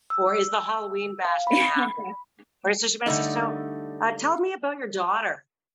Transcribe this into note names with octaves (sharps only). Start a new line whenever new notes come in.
E6
F5
B5
D3 G3 A3 D#4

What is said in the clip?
Or is the Halloween bash gonna happen? or so she messaged, so uh, tell me about your daughter.